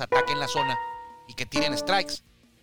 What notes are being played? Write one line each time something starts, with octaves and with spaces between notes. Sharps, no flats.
B4
A#5
D4